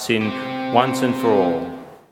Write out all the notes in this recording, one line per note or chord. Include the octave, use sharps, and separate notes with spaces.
C4 G4